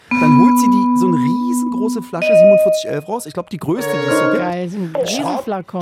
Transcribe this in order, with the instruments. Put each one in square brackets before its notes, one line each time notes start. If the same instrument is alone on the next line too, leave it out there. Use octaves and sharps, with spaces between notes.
[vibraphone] B3
D#5
[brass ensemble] D3 A#4 C#5
[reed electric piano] D#4 C5 F6